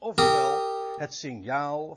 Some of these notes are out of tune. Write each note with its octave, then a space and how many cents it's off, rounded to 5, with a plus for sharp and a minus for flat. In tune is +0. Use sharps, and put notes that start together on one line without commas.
G4 +0 A#4 -25 D#6 +0